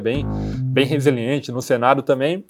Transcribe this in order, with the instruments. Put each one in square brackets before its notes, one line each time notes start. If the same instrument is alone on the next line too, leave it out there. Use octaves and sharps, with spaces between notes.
[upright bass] G#1
C3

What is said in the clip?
bem bem resiliente no Senado também.